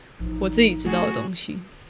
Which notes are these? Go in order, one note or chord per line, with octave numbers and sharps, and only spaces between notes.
A1 F3 D#4
A3 F#4 G#4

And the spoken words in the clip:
我自己知道的东西。